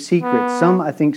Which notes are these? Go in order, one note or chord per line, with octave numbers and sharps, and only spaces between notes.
B3